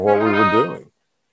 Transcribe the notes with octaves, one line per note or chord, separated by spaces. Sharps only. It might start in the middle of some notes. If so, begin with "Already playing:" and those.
C#4
G#3
D#4
F4
D#4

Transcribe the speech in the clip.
what we were doing.